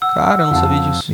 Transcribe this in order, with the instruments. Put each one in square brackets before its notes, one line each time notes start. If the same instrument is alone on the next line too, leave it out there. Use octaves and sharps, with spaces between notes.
[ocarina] F#5 [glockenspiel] E6
[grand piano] F2 F5 A5